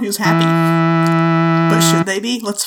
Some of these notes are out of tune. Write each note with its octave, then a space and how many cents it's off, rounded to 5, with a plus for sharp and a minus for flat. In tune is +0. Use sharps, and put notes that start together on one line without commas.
E3 +0